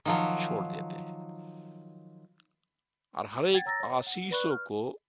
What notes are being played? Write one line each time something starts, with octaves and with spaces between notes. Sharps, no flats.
D#3 F3 F#3
F#5 G5 G#6 A6
C#5 A#5 E6 A6 A#6
C#5
F#5
B4 D5 B5 C#6 F#6
F6